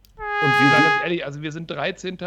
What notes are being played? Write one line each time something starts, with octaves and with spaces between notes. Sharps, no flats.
G#4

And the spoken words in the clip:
Und wir, ganz ehrlich, also wir sind 13.